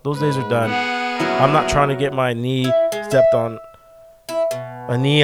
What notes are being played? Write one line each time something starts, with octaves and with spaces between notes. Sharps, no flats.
G#2 B4
B3 G#4 F#5
C2 F#2 A#2 F#3 E4 A#4 E5
E4
G#3
E5
E4
B2